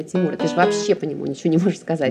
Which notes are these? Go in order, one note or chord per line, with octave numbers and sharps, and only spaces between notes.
F#3
B3 D4
E3 G#3 G#4